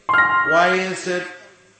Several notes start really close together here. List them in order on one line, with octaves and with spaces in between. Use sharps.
C6 F6 A#6